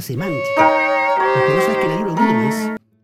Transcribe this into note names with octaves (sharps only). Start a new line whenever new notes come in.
C#5
D#4 A#4 G5
G4 C5 C#5
A3 A#4